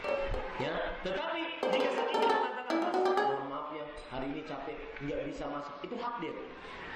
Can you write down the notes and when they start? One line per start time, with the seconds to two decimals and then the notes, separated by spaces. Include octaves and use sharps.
0.04 D5
0.08 C#5
0.34 C5
0.60 B4
1.63 C5
1.73 C5
1.80 B4
1.98 A#4
2.14 A4
2.22 A#4
2.30 A4
2.70 E4
2.82 F4
2.94 F#4
3.05 G4
3.17 G#4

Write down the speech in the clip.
Ya, tetapi jika sang istri mengatakan, Mas, mohon maaf ya, hari ini capek, nggak bisa masak, itu hak dia.